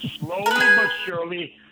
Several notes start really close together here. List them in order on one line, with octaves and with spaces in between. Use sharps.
A#4 B4 G#4 G#5